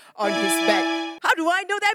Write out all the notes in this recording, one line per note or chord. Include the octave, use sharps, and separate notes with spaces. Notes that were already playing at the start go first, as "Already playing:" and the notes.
E4 D5 G#5